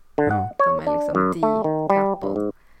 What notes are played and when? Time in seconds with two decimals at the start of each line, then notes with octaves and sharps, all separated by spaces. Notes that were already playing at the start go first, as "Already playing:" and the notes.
0.18 D3
0.31 F#5
0.59 C#5
0.87 D4
1.15 F#2
1.43 A3
1.64 D#3
1.90 G3
2.23 G2
2.36 G#2